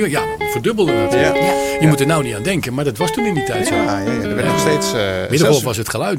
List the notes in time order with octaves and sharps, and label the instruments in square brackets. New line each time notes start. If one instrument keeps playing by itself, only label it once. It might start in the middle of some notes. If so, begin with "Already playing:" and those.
[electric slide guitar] A4
G#4
[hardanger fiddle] C#4 [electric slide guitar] F4
[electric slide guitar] F#4
G#4
A4
G#4
G4
F#4
E4
[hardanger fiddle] D4 [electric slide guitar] F4
[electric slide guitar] A#3
G#3
[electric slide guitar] G3 [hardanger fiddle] E4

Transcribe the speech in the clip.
uur, ja, dan verdubbelde dat weer. Ja. Ja. Je moet er nou niet aan denken, maar dat was toen in die tijd zo. Ja, ja, ja, er werd nog steeds... eh, Middengolf zelfs- was het geluid.